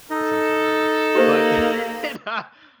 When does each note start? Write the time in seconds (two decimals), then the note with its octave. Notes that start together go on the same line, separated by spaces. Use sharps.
0.10 D#4 A4 D#5
1.15 A#3 G4 G#4 C5